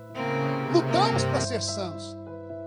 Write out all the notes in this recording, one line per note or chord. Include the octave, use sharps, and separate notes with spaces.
C#3 A#3 C4
C3
C3 A#3 C4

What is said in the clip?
Lutamos para ser santos.